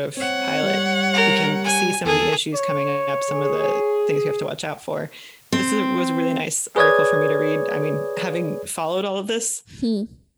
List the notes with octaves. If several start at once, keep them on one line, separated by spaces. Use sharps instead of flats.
C4 C#5 F#5
G3
A#4
G#5
E2 G#4 A4
C#5
G#4
C4
G#4 B4 C#5 D5 D#6 G#6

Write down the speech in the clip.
of pilot, you can see some of the issues coming up, some of the things you have to watch out for. This is, was a really nice article for me to read. I mean, having followed all of this, hmm